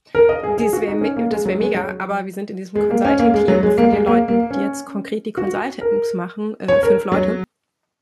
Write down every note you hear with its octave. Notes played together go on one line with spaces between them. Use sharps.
A#4
D#5
G#4
G#4
F#4
D#4
C#4
A#3
G#3
F#3
G#3
F#3
G#3
A#3
C#4
A#3
G#3
F#3
G#3
A#3
G#3
A#3
A#3
C#4
F#4
A#4
C#5
A#4
F#3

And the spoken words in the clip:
Das wäre das wäre mega, aber wir sind in diesem Consulting-Team von den Leuten, die jetzt konkret die Consultings machen, äh, fünf Leute.